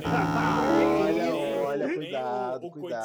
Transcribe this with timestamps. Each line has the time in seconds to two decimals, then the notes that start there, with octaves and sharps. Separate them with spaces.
0.04 A1 D2
0.69 E4 G#4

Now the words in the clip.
Nem, nem, olha, nem, olha, nem cuidado, o, o cuidado.